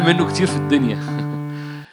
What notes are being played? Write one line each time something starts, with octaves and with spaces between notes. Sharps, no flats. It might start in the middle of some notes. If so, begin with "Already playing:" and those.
Already playing: D3 F#5
G2
D3
D3
D3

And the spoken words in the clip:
منه كتير في الدنيا.